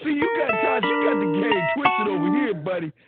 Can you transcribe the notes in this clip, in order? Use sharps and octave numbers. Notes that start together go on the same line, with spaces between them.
A#4
A4 E5
D4 A#4 B5
E5 A#5
F#4 F#5 A5 C#6
D4